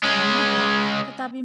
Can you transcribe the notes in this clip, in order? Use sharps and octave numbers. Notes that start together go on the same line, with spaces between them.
G#3 C#4